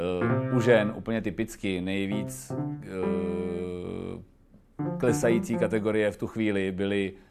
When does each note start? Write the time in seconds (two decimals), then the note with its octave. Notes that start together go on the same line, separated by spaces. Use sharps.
0.21 A#2
0.30 C3
2.12 C3
2.50 C3
2.57 D3
3.03 G3
4.79 D3
4.85 F3
5.08 D3
5.22 F3
5.30 G3
5.53 F3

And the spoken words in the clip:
Uh, u žen úplně typicky nejvíc uh, klesající kategorie v tu chvíli byly